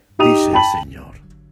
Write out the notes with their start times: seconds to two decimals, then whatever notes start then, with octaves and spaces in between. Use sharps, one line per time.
0.19 D#4 G4 D#6 D#7 F7
0.53 G5 A5 B5 F#7